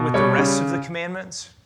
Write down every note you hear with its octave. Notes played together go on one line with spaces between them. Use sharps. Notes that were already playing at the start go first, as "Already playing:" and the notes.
Already playing: B2
G3 C#5
C#3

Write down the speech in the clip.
with the rest of the commandments.